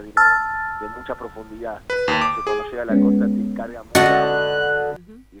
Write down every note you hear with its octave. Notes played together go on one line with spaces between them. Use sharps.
A5 E6 F6 A6
B4
D#2
D6
G#4
G#3 B3 C#4
D3 B3 F#4 D#5 F#5 F#6